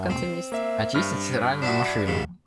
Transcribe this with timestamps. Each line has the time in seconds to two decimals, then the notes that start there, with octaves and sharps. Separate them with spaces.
0.10 C4
0.52 A#3 E5
0.95 G2 F6
1.62 D4 E4 F#4
2.06 D#2 G#2 C#3